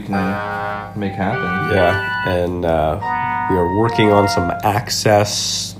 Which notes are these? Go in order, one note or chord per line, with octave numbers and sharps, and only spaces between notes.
G#2 G5
G4 F#5
A5 B5 F#6
B3 A#5
F5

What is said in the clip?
can make happen. Yeah, and uh, we are working on some access